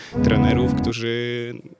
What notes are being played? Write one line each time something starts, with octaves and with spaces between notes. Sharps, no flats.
F#1 E2 C#3 G#3 B3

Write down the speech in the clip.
trenerów, którzy